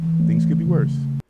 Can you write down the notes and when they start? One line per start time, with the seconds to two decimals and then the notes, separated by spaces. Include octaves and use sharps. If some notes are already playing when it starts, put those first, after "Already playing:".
Already playing: E3
0.20 A3
0.66 C#3